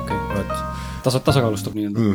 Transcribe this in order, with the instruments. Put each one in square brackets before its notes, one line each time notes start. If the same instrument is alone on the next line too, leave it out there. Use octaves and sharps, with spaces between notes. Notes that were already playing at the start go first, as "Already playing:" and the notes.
Already playing: [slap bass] C2 A#2 F3 A#3 [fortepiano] C#5
[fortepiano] A#4
C5
D#5
[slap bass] G#2 G3 A#3 C#4 [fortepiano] F5